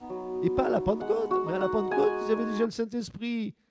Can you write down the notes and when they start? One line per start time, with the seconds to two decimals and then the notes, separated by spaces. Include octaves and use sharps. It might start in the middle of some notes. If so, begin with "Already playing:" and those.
Already playing: B3 D#4
0.10 F#3
0.55 B3 D#4
1.00 G#3 F#5
1.31 F#4
1.46 D#4
1.61 F#5
1.91 G#3 G#5
2.37 D#4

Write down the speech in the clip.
Et pas à la Pentecôte, mais à la Pentecôte, ils avaient déjà le Saint-Esprit.